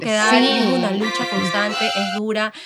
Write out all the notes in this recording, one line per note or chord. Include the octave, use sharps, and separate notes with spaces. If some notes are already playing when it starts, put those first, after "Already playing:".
F#4 A#4 G5
F4 C5 D6 B6
F5 G5 E6 F#6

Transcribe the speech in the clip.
quedar y es una lucha constante, es dura,